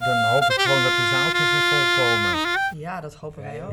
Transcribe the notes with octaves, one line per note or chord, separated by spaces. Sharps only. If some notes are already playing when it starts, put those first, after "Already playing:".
Already playing: F5
F5
C5
G4
F4
F4
D#4
F4
G5